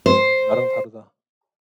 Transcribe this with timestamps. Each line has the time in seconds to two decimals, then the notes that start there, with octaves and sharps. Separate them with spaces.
0.06 C5